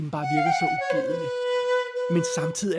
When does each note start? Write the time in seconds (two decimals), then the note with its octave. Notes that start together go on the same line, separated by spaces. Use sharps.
0.22 F#5
0.37 F5
0.46 G5
0.51 F#5
0.65 F#5
0.80 C#5
0.90 B4
0.94 C5
1.09 B4
1.96 B4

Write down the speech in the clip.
den bare virker så ugidelig. Men samtidig